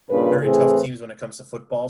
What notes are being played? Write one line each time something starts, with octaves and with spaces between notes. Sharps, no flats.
G2 A#2 C#3 B4
A2 E3 C4 E4 G#4